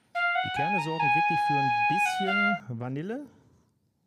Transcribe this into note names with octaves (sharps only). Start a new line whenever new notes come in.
F5
F#5
G#5
A#5
G#5
F#5
F5